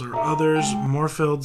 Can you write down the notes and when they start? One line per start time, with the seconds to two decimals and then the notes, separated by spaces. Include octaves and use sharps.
0.13 E5 A#5
0.56 G#3 G5